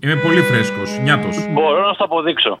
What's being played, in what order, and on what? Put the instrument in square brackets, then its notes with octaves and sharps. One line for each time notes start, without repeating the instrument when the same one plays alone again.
[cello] G3 B4
G#3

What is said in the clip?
Είμαι πολύ φρέσκος. Νιάτος. Μπορώ να σου το αποδείξω.